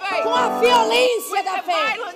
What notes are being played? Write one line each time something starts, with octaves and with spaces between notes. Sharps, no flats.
A4 D5 E5 G5
D4
G3 B3
C5 E5 G#5
D#4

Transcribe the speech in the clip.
com a violência da fé.